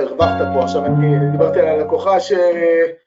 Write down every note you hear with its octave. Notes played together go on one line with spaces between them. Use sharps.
F#2 C#4 F5
D3
C#5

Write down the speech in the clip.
הרבבת פה. עכשיו, אני, אני דיברתי על הלקוחה ש...